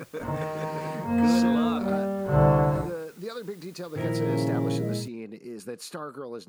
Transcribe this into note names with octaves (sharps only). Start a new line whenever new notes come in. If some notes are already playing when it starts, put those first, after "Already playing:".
D#3
F2 A#3
G3
C2 D3
A#2 D#3 F3 E4 A#4
C#3
G#3